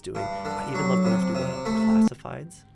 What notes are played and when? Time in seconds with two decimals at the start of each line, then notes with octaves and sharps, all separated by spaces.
0.15 G2
0.45 D3
0.74 F#3
1.05 C3
1.35 C3
1.65 A3